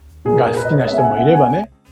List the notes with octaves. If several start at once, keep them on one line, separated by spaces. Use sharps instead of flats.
A#2 A#3 G#4
A#4
A#4
B4
D#5
C#5
C#3 G#3 B3 E5
G#5
F#5
E5
F#5
G#5